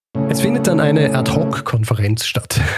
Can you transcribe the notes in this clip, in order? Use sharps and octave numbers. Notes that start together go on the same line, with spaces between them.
A2 C#3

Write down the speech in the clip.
Es findet dann eine Ad-Hoc-Konferenz statt,